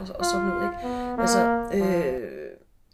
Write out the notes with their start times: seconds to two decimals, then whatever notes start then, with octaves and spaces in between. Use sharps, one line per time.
0.20 F4
0.83 B3
1.18 A#3
1.79 F3